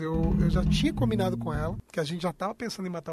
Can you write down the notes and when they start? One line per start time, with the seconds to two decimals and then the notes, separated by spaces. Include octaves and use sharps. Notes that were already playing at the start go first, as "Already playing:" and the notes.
Already playing: E3
0.14 G#3
0.23 G3
0.31 E3
0.40 D#3
0.53 G3
0.66 G#3
0.97 A#2
1.54 G2